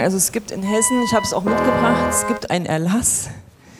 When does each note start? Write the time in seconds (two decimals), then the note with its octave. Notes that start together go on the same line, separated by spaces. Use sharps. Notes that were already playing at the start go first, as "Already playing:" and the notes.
0.68 B5
1.47 E2 B2 G#3 C5 D5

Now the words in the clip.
Also es gibt in Hessen, ich habe es auch mitgebracht, es gibt einen Erlass